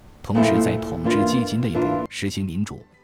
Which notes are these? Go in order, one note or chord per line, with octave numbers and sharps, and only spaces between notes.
A#2 F3 A3 E4
E3 A#3 D4 F4
E3 A#3 D4 F4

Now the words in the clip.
同时，在统治阶级内部实行民主，